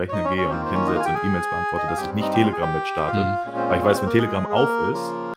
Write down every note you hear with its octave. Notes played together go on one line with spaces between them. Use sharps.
C#5
D#4 D#5
C#4 C#5
C#4 C#5
D#3 A#3 C4 F4 C5
C5
C#4 C#5
D#4 D#5
F4 F5 G#5
G4 G5
G#4 G#5
D#5
F5
G2 G3 C4 G4 G5
D#4 D#5
G4 G5
F4 F5
G#4 G#5
G4 G5
F4 F5
A#2 G#3 C#4 F4
C4 C5
C4 C5
C#4 C#5
C4 C5
A#3 A#4
G#3 G#4
G#4
A#3 A#4
C#3 F3 A#3 F4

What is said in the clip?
Rechner gehe und mich hinsetze und E-Mails beantworte, dass ich nicht Telegram mitstarte. Mhm. Weil ich weiß, wenn Telegram auf ist